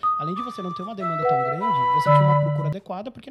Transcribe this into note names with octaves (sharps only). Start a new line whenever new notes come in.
D#6
D6
E5
B4 F#5
B5
D3 D5 E6